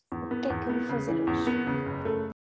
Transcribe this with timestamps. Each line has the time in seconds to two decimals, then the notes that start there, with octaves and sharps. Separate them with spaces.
0.12 E2
0.31 B3
0.50 E2
0.69 B3
0.89 C#3
1.08 E3
1.27 E2
1.47 B3
1.67 C#3
1.86 F#1
2.05 A3